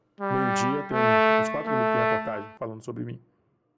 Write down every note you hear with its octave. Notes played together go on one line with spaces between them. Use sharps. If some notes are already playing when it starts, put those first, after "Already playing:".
G3
A3
A3